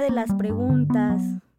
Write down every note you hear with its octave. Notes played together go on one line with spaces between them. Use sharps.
A#3
G3
G2
D3
B3
F#3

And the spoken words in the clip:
de las preguntas